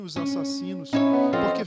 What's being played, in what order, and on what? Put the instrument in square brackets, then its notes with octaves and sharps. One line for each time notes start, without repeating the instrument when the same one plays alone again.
[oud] C#4
[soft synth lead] C#4 [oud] D#4 E4 C#5
[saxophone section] B3
[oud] F3 [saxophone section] C4 F4 A4 [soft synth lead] D#5